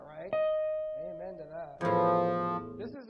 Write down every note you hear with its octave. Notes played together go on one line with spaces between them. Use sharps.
D#5
E2 A2 F3